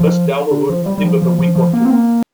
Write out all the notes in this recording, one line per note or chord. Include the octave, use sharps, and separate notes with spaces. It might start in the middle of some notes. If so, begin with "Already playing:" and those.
Already playing: F3
D3
F3
G3
G3
F3
F3
F3
F3
A#3
C4
A#3